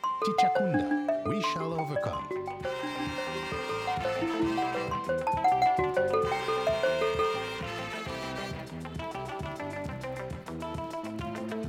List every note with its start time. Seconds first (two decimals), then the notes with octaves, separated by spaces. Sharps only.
0.04 C6
0.22 A4
0.38 F#5
0.55 C5
0.74 D4
0.91 D4
1.09 E5
1.26 A4
1.44 C6
1.60 G4
1.79 G5
1.96 D5
2.13 C6
2.31 F#4
2.47 G5
2.65 C5
2.83 D4
3.00 D4
3.18 C5
3.36 G4
3.52 A4
3.69 A4
3.87 F#5
4.05 C5
4.22 E4
4.39 E4
4.58 F#5
4.75 B4
4.91 C6
5.09 C5
5.27 A5
5.44 F#5
5.62 F#5
5.79 F#4
5.97 C5
6.13 A4
6.32 G5
6.48 A4
6.67 E5
6.83 C5
7.02 A4
7.19 A4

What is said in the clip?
Tichakunda, We Shall Overcome.